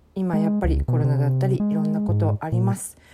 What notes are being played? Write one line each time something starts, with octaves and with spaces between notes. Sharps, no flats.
G#3
C#2
B2
C3
G#3
G#2
A#2